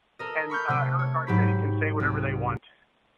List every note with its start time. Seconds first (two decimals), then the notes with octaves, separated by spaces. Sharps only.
0.19 A4 A#4 D#5
0.50 B5 C#6 F6 G6
0.68 C3 A3
0.99 C#5
1.27 G#2 F#3 G4 B5 B6
2.00 C2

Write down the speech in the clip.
and uh, Eric Garcetti can say whatever they want.